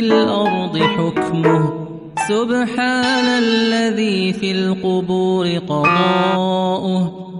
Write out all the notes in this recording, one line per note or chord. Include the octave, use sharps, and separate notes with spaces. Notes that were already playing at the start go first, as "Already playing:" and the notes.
C#4 E4 A4 D5
G#5
G#3 A#4 B5
D#4 F#4
D#4 E4 A4 A#4
G5 A5
A4 A5
F3 D6 D#7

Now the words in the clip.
الأرض حكمه. سبحان الذي في القبور قضاؤه.